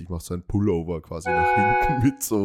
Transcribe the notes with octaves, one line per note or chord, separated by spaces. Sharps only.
F#4 B4 F#5 G#5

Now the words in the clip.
Ich mache so ein Pullover quasi nach hinten mit so